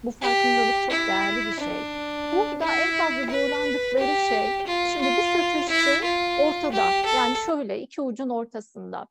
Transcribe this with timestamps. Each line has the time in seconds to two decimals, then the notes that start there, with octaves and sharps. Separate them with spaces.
0.22 G4
0.90 E4
1.59 D4
2.62 E4
3.30 B4
3.98 G4
4.67 F4
5.01 F4
5.69 E4
6.04 F4
6.72 G4
7.05 A4